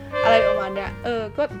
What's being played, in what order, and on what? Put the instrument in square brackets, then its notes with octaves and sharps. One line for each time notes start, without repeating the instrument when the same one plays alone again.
[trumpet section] C5 D5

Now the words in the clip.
อะไรประมาณเนี้ยเออก็